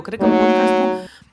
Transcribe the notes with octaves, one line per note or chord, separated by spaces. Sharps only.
F#3 A3 A#3 D#4